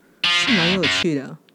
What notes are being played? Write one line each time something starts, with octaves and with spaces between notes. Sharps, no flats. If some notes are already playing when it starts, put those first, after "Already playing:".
F3
D#2
F#2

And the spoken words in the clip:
是蛮有趣的，